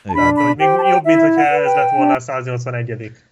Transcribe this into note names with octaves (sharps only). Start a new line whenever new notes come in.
A5
D4 B5
B5
G4 C5 G5
A5
G5
E4 E5
F#5
B4
G5
D4